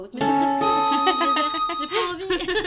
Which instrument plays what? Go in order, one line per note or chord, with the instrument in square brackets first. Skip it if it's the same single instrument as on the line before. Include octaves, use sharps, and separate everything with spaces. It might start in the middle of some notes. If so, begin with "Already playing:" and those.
[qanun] C#4 A4
[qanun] A4 [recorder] D#6